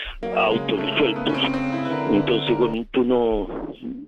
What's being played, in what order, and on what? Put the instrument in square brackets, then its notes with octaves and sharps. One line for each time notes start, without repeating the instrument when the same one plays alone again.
[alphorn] F#3 [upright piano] A#3
[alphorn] C#3 [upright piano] G#3
[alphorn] C#3 [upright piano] A3
[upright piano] A#3
B3
C#4
C4
C4
E4
B4
[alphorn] D3 [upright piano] A#4
[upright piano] A#4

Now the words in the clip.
autodisueltos entonces, bueno, tú no,